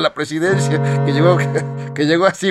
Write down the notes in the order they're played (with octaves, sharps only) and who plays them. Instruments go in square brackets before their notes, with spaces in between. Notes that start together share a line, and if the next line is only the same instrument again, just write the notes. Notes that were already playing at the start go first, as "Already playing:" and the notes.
[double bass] C#3 A#3